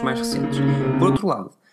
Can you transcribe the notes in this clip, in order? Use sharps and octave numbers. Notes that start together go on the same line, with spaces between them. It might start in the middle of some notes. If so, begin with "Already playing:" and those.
Already playing: A#3
C#3
C#3
C#3
C#3
C3
C#3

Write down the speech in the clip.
mais recentes. Por outro lado,